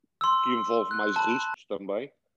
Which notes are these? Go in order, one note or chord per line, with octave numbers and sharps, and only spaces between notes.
C6 E6
F#6
A5 B5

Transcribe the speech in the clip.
que envolve mais riscos também,